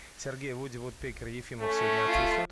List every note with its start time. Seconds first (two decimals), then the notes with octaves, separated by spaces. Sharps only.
1.60 A3 C#4 A4
2.08 F4